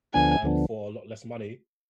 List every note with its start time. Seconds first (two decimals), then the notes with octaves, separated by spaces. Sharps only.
0.14 D2 D3 F3 B3 D4 G#5
0.42 D2 D3 F3 B3 D4